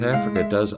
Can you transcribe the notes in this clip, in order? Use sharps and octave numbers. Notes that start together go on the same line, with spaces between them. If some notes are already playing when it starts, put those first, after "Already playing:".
Already playing: A2
G#3 F5
E5